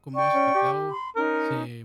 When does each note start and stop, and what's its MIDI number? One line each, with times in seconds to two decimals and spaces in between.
0.14 0.70 74
0.14 0.70 79
0.14 0.70 85
0.34 0.53 61
0.54 0.92 67
0.90 1.09 83
0.90 1.09 84
1.16 1.63 61
1.16 1.63 63
1.16 1.57 70